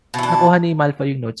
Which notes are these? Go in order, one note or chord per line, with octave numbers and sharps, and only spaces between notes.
B2 E3 D4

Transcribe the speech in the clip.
Nakuha ni Malfoy yung note.